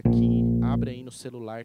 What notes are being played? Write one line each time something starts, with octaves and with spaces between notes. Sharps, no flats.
A#1